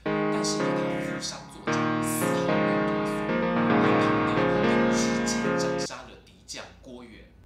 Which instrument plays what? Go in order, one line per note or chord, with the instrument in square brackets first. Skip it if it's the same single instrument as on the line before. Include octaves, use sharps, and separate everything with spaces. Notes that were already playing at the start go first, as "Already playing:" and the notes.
[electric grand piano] D#3 G#3
C#3 F3
A#2 D#3
C#3 F3
D#3 G#3
F3 A#3
F3 A#3
A#2 D#3
G#2 C#3
A#2 D#3
C#3 F3
G#3
F3 A#3
C#3 F3